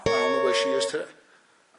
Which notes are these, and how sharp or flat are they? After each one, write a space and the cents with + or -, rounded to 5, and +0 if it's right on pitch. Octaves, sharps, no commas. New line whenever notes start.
A#4 -25 C#5 +0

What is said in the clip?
I don't know where she is today.